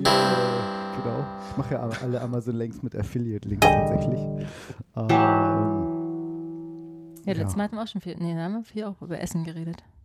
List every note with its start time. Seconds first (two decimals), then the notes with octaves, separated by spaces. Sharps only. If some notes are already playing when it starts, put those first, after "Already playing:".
0.05 G2 C4 E4
3.62 A1 D3 G3 G#4 D#5 G5
5.09 E3 F#3 G4 A5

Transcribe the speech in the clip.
Die, ja. äh, Genau. Ich mache ja alle Amazon-Links mit Affiliate-Links tatsächlich. Aber ähm, ja, letztes ja. Mal hatten wir auch schon viel, nee, da haben wir viel auch über Essen geredet.